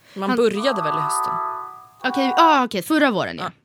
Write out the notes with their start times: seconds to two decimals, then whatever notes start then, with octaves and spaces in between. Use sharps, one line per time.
0.56 E4 F#4 A4 B5 D6 D#6
2.02 F#4 G4 B4 F#5